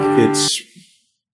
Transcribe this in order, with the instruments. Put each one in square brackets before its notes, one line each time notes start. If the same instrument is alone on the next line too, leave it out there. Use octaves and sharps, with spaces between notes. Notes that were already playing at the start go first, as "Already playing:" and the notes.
Already playing: [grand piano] D3 G3 D4 G4